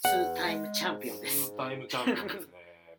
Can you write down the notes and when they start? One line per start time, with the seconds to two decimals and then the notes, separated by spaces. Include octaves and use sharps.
0.05 E2 F#5
0.48 G#3
0.90 G#2